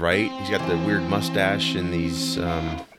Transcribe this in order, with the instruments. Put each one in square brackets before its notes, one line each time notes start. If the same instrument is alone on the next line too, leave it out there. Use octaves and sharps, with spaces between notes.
[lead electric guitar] C4
[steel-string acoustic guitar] E3 F3
[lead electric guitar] E4 F5